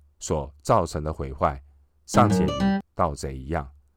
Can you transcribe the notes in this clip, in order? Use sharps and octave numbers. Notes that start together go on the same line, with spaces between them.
G#2
F#2
D5
G3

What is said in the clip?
所造成的毁坏，尚且与盗贼一样，